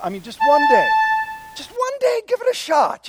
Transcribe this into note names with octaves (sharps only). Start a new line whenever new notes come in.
A5